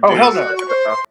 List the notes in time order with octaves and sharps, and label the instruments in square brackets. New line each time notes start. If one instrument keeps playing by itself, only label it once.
[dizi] A4
F#4
C#6
C5
C6